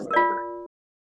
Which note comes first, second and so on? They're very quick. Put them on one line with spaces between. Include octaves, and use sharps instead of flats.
A#4 D5 F4